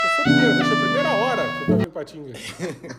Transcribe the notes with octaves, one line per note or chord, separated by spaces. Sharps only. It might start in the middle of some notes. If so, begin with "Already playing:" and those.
Already playing: E5
C#3 E3 B3 D4 F#5
D5
C#5
A2 F#3 A3